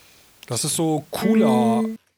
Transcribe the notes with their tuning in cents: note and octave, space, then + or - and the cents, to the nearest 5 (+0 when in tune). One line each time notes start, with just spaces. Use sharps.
A3 +20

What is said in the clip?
Das ist so cooler